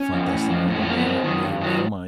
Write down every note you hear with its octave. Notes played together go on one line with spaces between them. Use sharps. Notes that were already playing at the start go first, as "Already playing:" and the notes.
Already playing: C#4
F3
A2
F3
A2
G#3
A3
F3 A#3
B3
G2 C4
D#3 F#3
G2
D#3 F#3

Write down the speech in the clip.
fantastiline, aga meie, meie, meie oma